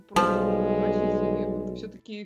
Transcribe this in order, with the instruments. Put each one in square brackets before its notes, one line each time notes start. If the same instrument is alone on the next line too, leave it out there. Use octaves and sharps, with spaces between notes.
[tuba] B1 [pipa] F3 [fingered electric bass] G3 [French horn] G#3